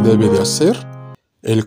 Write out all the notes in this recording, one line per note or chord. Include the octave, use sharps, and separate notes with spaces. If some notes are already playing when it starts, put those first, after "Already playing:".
Already playing: C3 F3 G#3
A#4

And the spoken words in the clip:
debe de hacer? El